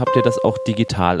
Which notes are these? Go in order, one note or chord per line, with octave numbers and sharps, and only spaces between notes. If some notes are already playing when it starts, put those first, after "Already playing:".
C5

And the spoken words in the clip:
habt ihr das auch digital?